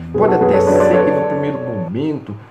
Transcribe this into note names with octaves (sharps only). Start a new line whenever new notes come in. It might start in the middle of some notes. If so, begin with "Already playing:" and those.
Already playing: E2
B2 G#4 B4
F#3
F#4 A4
F#2 G#4 B4
A4 C#5
D3 F#3 B4 D5
C#5
B4 D5
A4 C#5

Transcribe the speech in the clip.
Pode até ser que no primeiro momento